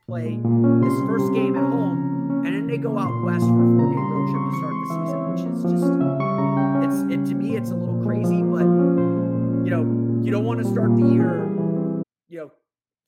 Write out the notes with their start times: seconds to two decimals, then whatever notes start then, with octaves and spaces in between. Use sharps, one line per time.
0.09 A#2
0.26 G#3
0.45 A#2
0.64 C#4
0.82 C3 C6
1.01 G3
1.19 C3
1.37 C4
1.56 C#4 A#5
1.75 F3
1.94 C#3
2.12 A#3
2.30 C#4
2.49 E3
2.67 C#3
2.86 A#3
3.05 A#2 C6
3.23 F3
3.42 A#2
3.60 C4
3.78 C#3 A#5
3.97 G3 C6
4.15 C#3 C6
4.35 C4 C#6
4.53 E3 C#6
4.71 G#3 C6
4.90 E3 E5
5.08 C4 C#5
5.27 F3
5.46 A#3
5.65 F3
5.82 C#4
6.01 C#3 E5
6.20 G3 C#6
6.38 C#3 A#5
6.56 C#4 G5
6.75 C#4
6.93 G3
7.12 C#3
7.32 A#3
7.49 A#2 C5
7.68 F3
7.87 A#2
8.06 G#3
8.24 F3
8.42 A#3
8.61 F3
8.79 C#4
8.98 A#2 C5
9.16 G#3
9.35 A#2
9.53 C#4
9.72 A#2 A#4
9.91 G#3
10.08 A#2
10.28 C4
10.46 A#2
10.65 G3
10.83 A#2
11.02 C#4
11.20 E3 G#4
11.39 G3
11.58 E3
11.76 C4